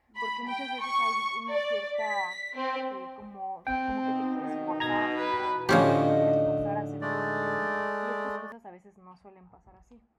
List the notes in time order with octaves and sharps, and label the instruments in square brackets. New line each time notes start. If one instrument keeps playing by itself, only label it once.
[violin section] B5
G5
C#6
D5
B6
C4
[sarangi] C4 [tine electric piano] G5
[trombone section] B2 D#4
[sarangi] D#3
[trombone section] B2 [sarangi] D#4 [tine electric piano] A#5 G#6 A#6
[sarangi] B4
[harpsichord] A2 D3 [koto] F3 C#4 G4 [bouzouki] D#4 F#4 D#5
[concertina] G#3 A3 D5